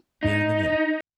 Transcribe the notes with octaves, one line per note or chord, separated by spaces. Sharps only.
D#4